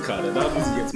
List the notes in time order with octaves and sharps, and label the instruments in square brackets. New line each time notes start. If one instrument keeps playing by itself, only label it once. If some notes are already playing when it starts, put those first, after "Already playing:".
Already playing: [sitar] C3 D#3
[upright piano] F4
F4
D#4
D#4
C#4